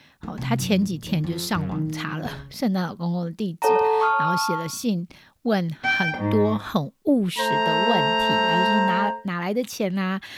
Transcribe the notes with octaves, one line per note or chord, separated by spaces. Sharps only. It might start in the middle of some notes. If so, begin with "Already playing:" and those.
A3
C3
F#2
A#1
D#2
F2
F#2
D#3
C#3
A4 C#5 F#5 A5 A#5
C#5
A5 C#6 D#6 F6
G5
G#2
A3 C5 A#5